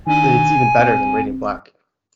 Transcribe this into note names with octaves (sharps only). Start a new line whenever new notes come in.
D#3 D4 G#5
C4